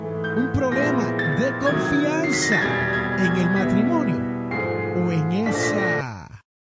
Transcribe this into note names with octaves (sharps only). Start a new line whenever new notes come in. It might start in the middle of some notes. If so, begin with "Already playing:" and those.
Already playing: G#2 E3 A3
G6
A#2 F3 G#3 B3 E4 A#6
A6
C3 D#3 F#3 G#6
C7
B6
A#6
A6
E2 B2 G3 G#6
G#6
G#6
B2 G3 B3 E4 B6
G#2 F3 A3 C7
A#2 F3 A3 D4 B6
A#6
B6
A#6